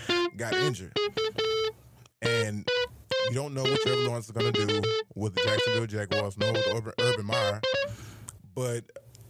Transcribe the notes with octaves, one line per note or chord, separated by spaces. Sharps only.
F4
F#4
G#4
A4
A4
A#4
B4
C5
G#4
A4
G#4
G#4
G#4
A4
A4
B4
C5
B4
C#5
C5
C5
B4
C#5
C5
C5
C#5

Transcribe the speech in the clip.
got injured. And you don't know what Trevor Lawrence is going to do with the Jacksonville Jaguars, nor with Urban, Urban Meyer. But